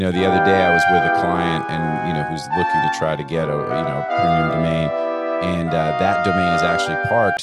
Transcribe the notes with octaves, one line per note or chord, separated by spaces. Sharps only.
G3 B3 D#4 G4 F5 G5
G#3 B3 E4 G4
F#5 G#5
C4 D#4 F#4
A#3 C#4 F4 G5 A5
B3 D#4 G4
E5 F#5
B3 E4 G4 D#5 F5
D5 E5
B3 E4 G4
A#3 D#4 F#4 D#5 F5
B3 D4 G4
F5 G5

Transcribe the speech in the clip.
know, the other day I was with a client, and you know, who's looking to try to get a you know premium domain, and uh, that domain is actually parked.